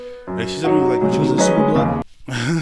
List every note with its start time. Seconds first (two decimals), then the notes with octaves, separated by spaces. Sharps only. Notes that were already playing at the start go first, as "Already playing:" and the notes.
Already playing: B3
0.27 F#2
0.64 F#3 D#4 F#4
1.01 F#3 G#3
1.20 D#3
1.38 F#3 C#4 G#4 B4 D#5
1.56 G#3
1.75 D#2 C#3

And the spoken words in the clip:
Like she sent me like when she was videos, Super Blood.